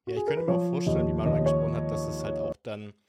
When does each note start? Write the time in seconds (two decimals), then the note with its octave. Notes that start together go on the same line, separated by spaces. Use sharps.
0.07 F#4
0.17 G#4
0.27 A#4
0.37 B4
0.48 F3 C#5
0.86 D#2 D#5
1.25 D#2 D#5
1.46 C#5